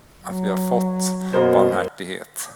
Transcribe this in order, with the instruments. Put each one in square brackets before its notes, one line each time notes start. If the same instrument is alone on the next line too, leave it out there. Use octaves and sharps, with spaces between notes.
[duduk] F#3
[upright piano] F#2 A#3 C5 [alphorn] B2